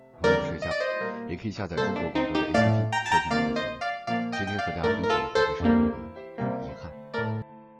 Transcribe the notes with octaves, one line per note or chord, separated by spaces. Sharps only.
F2 D3 G3 A#4 D5
D#5
D5
C5 D#5
A#2 G3 A#3
C3 G3 A#3 A4 C5
D4
C4 D#4
D#4 G4
A2 A3 D5 F5
G5 A#5
A5
G5 A#5
C3 D#3 A#3 D5 F5
C5 D#5
D5 F5
A#2 F3 A#3 D5 F5
D#5 G5
G5
D5 F5
G2 D#3 A3 A#4 D5
A#4
F4 A4
A4 C5
F2 D3 G3 A#3
C3 G3 A#3
A2 A3 A#4 D5